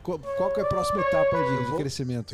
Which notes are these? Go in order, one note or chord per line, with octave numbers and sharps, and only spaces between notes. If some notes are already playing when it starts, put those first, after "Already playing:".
C#5
D5
C#5
B4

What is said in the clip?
qual, qual que é a próxima etapa de, Eu de vou- crescimento?